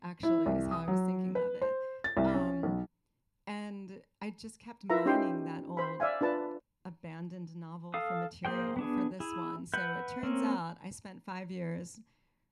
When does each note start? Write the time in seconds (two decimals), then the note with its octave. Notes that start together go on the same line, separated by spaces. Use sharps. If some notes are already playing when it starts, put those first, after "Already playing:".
0.23 E4
0.46 C2
0.71 D#6
0.88 F#3
1.35 B4
1.61 C5
2.04 A6
2.17 C2
2.34 C#4
2.63 B1
4.90 E4 F4 A#4 B4 E5 A#5
5.06 C#4 D#4 G4 G5 C6
5.77 C5 B5
6.00 D5 E5 F5 G#5
6.21 D4 F4 B4 A5
7.94 A4 F5 D#6
8.45 A#3 G#4 C5 G5
8.77 B3 D4 G#4
9.20 E4 G#4
9.74 B4 E5 F#5 B5 G6
10.23 A#3 C4 C#4